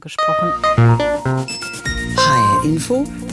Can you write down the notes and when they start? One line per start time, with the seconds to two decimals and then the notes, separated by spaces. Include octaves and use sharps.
0.18 D#5
0.64 D#5
0.78 A#2
0.99 D4
1.26 C3
1.48 E7
1.86 A#6
2.18 C5